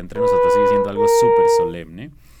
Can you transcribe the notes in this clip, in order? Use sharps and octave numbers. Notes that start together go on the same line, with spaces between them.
B4
A#4